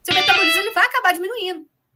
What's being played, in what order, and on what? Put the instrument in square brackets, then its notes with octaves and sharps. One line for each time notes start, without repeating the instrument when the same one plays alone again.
[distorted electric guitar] D4
D5
F4
E5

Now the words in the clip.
Seu metabolismo ele vai acabar diminuindo.